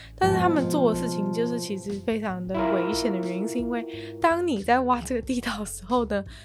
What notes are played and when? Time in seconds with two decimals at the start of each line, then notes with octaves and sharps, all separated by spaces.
0.22 G#2 B2 F3
2.55 E4 F4 A#4